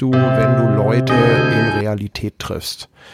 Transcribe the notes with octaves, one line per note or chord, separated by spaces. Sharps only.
C3 C4
D2 E4 A4 D#5 G#5 G6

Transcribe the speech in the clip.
du, wenn du Leute in Realität triffst.